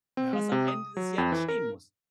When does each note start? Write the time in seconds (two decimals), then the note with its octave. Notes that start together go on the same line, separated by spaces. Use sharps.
0.17 C4
0.33 G#3
0.52 C3
0.68 D#6
0.97 F#3
1.18 F2
1.32 E3
1.48 A#4